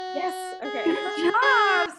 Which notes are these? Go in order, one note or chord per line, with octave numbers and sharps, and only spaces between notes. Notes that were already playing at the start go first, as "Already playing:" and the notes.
Already playing: F#4
G#4
G#4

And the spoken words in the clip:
Yes. Okay. Good job.